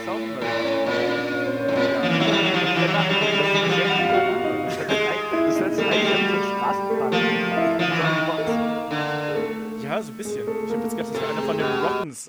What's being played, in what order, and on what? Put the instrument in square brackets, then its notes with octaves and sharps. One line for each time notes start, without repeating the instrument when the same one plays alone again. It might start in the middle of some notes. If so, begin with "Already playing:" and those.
Already playing: [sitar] A2
A2
[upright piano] D5
C#4 C#5
[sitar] A#2 [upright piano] C#4 C#5
[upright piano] D4 D5
C#4 C#5
C4 C5
C#4 C#5
[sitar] A2
[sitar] A#2 [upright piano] C4 C5
[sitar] F3 [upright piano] A#3 A#4
[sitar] E3 [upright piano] F5
[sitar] F#3 [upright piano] E4 E5
[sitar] G#3
G3
F#3
F3
F3
E3
F#3
G3
F#3
G3
G#3
G3
G3
G3
E3
F3
G3
[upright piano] F#5
F4 F5
F5
F#4 F#5
F4 F5
D#4 D#5
[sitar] G#3
[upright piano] E4 E5
D#4 D#5
[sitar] G3 [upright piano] A3 A4
[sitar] G#3
[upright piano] G4
[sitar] G3
[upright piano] F#4
G4
A3 A4
[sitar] F3 [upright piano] A#3 A#4
[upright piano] F5
E4 E5
[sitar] F3
E3
D#3
[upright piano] A4
A#3 A#4
[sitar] D3
[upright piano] G#4
A3 A4
G#3 G#4
A3 A4
A#3 A#4
[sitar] C3 [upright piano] A3 A4
[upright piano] G#3 G#4
G#4
[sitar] B2 [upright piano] G4